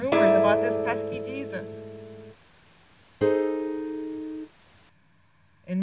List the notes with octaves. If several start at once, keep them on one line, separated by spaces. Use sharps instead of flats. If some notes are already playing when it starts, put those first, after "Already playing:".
G#2 A3 E4 G#4 D5
D#4 G#4 A4 C5